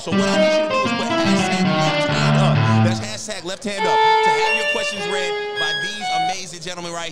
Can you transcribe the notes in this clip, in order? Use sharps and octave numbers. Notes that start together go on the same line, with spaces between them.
G3
D#4
C5
A#3
E4
G3
F#3
D#3
D4
D2
A2
A4 A#4
D5 F7
G#4
G#6
F#5